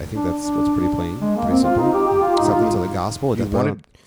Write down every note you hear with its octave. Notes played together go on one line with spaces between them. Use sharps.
D4
D4
G#3
A#3
C4
F4
D#4
G4
G4
F4
D#4
F4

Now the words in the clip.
I think that's that's pretty plain, pretty simple. Acceptance of the you- gospel. You wanted,